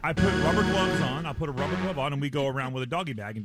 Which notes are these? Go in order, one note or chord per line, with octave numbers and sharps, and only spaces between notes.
D#2 A2 F#3 F#6 G#6
F#2 F#3